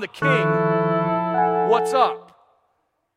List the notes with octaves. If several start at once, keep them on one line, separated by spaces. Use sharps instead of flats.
D#3 F3 E4 A4 C#6 F#6
F#5 G#5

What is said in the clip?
the king. What's up?